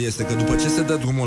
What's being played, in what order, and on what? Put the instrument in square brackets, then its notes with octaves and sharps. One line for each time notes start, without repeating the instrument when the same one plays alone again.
[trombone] D#3 [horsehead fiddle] B3 D#4